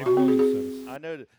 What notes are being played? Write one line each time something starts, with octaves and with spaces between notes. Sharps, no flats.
F#4
C4
G#4
G#4